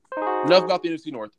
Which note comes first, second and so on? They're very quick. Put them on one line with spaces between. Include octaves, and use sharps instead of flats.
C5 D#4 G#4 F#4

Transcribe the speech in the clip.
enough about the NFC North.